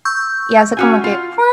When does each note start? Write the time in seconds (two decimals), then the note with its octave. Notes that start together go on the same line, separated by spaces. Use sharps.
0.05 C#6 E6 G6
0.77 C#4 F#4 G#5
1.04 F4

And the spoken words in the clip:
y hace como que